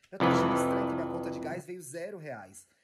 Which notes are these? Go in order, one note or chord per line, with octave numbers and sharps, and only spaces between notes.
C2 F2 E3 B4